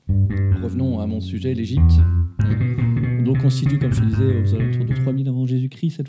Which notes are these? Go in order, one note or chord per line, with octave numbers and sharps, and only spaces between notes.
G2
G2
F#2
E2
F2
G#2
A#2
B2
B2
A#2
C3
B2
C3
C#3
C3
G#2
A2
G#2
G2
B2
C3